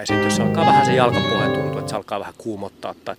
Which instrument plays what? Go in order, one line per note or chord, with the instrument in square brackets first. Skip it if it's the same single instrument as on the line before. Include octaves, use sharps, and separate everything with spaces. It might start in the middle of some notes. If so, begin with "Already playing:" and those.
[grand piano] G#2 [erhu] G4
[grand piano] D#3 F#3
[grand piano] C3 [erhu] G#4
[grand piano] D#3 F#3 A#3
[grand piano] G2 [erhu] C#5
[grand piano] D3 G3 C4